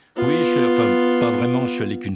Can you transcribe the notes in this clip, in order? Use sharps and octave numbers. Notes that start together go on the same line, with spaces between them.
B3 F4